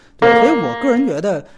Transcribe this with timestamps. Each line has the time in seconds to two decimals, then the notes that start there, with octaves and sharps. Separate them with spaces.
0.22 A#3